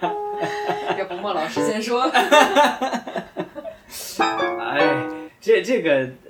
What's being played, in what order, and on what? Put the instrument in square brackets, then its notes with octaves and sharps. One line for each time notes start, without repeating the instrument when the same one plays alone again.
[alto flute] G#4
[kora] D3 [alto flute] B4
[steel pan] E4 A4 G5 G#5 D#6 E6
F4 C#5 D6
D#4 B4 G5 C#6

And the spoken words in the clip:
要不莫老师先说。哎，这这个，